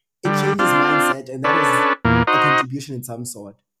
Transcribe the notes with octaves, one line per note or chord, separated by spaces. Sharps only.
D3 G3
C4 D4 F4
C#4 D4 A4 B4
E2 A#2 A#3
D#4 F#4 C5 D#5 A#5